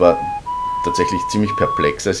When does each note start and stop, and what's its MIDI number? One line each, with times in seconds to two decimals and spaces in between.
0.02 0.38 80
0.46 1.34 83
1.46 1.89 85